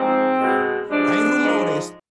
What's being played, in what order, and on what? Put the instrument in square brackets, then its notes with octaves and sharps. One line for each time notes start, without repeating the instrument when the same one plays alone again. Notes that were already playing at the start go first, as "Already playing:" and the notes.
Already playing: [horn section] G#2 F3 G#3 C4
G#3
B2
G2 F3 G#3 D4
G#2 F3 G#3